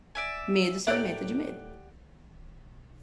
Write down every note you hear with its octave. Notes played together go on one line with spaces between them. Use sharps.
D5 E5 G#5
A2 A3 G4 A#4 C#5 D5 E5 F#5